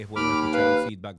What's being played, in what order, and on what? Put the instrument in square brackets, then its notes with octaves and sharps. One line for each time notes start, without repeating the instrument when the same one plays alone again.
[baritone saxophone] D#2 [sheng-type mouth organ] B5 D6 F6
[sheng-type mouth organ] B4 F5